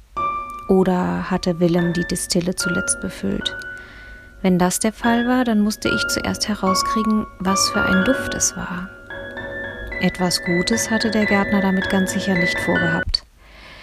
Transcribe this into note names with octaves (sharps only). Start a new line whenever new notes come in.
D6
A6
F6
F#6
G#6
F6
C#6
D6
F6
G#6
F#6
G#6
A6
G#6
B6
A6
B6
A6
G#6
B6
A6
A6
G#6
A6
B6
A6
F#6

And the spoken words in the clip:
Oder hatte Willem die Distille zuletzt befüllt? Wenn das der Fall war, dann musste ich zuerst herauskriegen, was für ein Duft es war. Etwas Gutes hatte der Gärtner damit ganz sicher nicht vorgehabt.